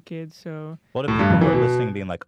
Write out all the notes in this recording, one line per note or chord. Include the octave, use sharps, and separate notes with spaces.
A2
G2
F2
E3
B2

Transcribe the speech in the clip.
kids, so well, the people who are listening and being like,